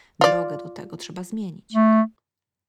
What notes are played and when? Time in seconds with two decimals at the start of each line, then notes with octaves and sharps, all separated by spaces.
0.21 F4 D5
1.73 A3